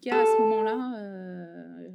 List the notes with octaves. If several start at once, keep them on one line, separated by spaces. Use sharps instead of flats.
A4